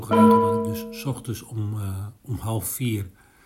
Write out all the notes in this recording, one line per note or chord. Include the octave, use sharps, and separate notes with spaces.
A3 A#4 B5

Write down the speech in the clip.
geregeld dat ik dus ochtends om, uh, om half vier